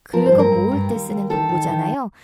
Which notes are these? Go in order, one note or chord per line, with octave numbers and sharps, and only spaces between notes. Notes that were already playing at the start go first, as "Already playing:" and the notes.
F3 A#4
C5
G2
A#4
G2
G2
D#2
D#2
D#3 A4
D#3
D#3